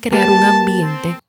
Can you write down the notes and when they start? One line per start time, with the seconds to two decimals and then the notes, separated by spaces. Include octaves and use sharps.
0.12 A#3 G4 B4 A5
0.82 C4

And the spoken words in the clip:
crear un ambiente